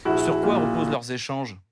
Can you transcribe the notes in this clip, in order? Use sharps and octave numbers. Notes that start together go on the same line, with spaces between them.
A#1 E4 F#4
A#2